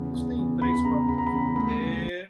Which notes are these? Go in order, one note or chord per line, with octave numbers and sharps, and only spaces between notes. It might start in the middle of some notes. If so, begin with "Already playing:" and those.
Already playing: E2 C#3 E3
E2
C#3 E3
E2 B5
C#3 E3 A#5
E2 B5
A#5
B5
C#3 E3
D2 B5
C#3 E3